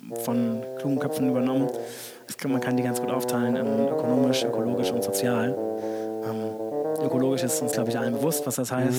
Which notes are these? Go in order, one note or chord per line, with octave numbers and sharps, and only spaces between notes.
A#2
C3
D3
D#3
D3
C3
C3
B2
A#2
B2
C3
C#3
C#3
D#3
D#3
C#3
C3
A#2
A2
G2
F#2
G2
A2
A2
A2
D3
D#3
D#3
E3
F3
F3
D#3
D3
A2
A#2
C3
C#3
D3